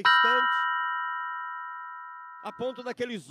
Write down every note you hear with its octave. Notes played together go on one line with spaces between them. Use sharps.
B5 E6 F6 G6 A#6 F#7